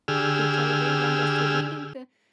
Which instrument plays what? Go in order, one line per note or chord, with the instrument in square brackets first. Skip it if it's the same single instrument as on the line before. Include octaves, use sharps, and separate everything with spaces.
[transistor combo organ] D3 G4 G#4 E6 F6